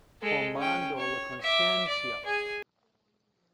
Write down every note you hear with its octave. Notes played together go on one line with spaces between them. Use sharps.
G#3 A4
C#4 G5
C#5
E5 D6
D5
G#4 G#5